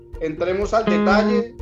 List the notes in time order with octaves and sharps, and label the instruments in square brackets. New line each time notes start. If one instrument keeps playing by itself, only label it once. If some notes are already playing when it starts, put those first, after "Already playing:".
[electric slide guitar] G#3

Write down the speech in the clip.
entremos al detalle.